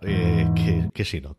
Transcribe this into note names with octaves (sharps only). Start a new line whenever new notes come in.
E2 G#2